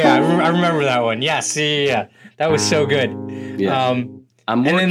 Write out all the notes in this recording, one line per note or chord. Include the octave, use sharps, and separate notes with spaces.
B3 D#4 F#4 C#5 G#5 A5
G#2 C3